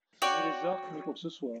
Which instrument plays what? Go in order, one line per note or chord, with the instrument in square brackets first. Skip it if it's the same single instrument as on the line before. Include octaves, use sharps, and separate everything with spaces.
[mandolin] F#4 C#5 D5 G5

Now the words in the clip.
C'est ni les arcs, ni quoi que ce soit.